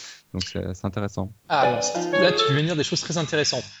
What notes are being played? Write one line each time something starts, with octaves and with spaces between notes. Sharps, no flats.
B3 D5 G#5
F3 D#4 F4
C#5
G#4
A4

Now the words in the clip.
Donc c'est intéressant. Ah, alors là, tu viens dire des choses très intéressantes.